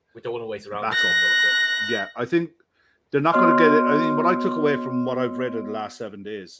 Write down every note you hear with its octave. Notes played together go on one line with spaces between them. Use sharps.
F#6 A#6
B3 F#4 C#5 D#5 C6 F6